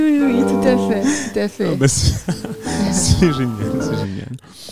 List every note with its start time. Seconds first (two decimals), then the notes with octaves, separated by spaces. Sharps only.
0.20 G2 C#4 A#4 G5
2.30 A2
2.64 E2 D#4
3.21 D6 E6
3.59 A#1 A2 C4
3.80 D#2 D#3 D4 F6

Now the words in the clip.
oui, oui, tout à fait. Tout à fait. Ah, bah, c'est génial, c'est génial.